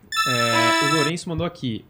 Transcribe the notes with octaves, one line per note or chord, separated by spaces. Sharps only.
E6 A6
E4